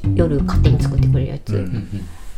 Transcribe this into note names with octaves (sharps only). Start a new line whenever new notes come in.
G2
B3
F#3
F1
B2
C#3
C3
E2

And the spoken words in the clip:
夜勝手に作ってくれるやつ、うんうんうん。